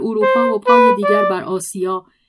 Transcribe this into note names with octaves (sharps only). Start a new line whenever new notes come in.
C5
B4
D5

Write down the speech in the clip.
اروپا و پای دیگر بر آسیا